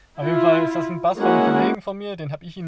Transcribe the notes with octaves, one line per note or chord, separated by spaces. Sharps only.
E4 F4
G#3 A#3 C#4 E4 F#4 F#5